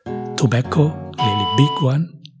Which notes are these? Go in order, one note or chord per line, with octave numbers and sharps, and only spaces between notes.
B2 G#3
F#2 F#3 A#3
A4 D#5 F#5 B5